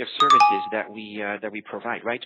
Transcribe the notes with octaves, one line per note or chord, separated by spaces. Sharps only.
D#6
D6
G#5